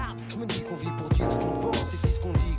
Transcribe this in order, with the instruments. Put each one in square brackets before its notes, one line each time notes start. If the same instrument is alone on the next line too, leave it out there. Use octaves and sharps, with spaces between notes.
[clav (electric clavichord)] B1 A#2 [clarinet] C#4